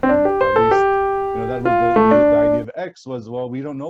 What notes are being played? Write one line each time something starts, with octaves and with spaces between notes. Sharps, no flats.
C4
D4
G4
C5
A4
G4
F4
A3
D4